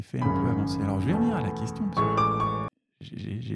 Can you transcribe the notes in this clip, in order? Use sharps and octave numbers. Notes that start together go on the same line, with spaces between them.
G#1 F#2 C#3 G#3 B5
E2 B2 A3
A1 A2 G#3 C#6
D6
C#6